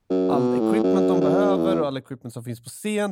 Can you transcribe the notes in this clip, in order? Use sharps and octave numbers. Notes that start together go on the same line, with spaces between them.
F#2
B2
A2
F#2
F#2
E2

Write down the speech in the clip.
all equipment de behöver och all equipment som finns på scen.